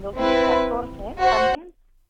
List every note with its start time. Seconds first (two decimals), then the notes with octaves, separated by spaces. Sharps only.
0.16 C4 E4 B4
1.20 F#4 C5 F#5